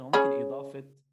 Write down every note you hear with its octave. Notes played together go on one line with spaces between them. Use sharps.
C#4 G#4 B5